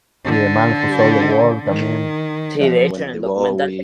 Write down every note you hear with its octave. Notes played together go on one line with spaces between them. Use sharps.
D3
D#3
F3